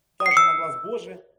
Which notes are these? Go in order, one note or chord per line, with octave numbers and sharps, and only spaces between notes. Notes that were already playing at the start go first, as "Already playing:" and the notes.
D#6
C7
C#7
E6